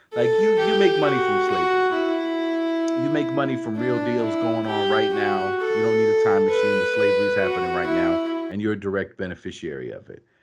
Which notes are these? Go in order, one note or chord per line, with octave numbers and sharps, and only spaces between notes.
A4
G4
F#4
F#4
E4
D4
E4
G4
F#4
A4
B4
B4
F#4
E4